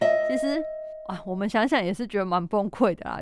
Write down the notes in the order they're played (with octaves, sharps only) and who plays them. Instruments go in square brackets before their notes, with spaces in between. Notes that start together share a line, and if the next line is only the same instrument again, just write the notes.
[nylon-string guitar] D#5 E5